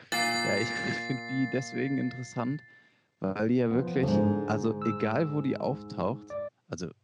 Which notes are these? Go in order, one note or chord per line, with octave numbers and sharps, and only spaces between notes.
A#2 A6 C7
F3 B3
F2 G#2 D3
E6
D5